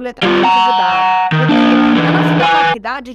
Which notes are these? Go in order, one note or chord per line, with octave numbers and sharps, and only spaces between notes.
G3 F4
F#5 A#5
D#3
A#3 D4
D3 E3
B4 G#5